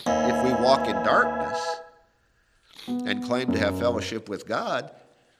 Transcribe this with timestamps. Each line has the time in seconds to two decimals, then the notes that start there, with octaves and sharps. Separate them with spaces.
0.07 D#2 B4 E5 G#5
2.88 B3
3.48 F#2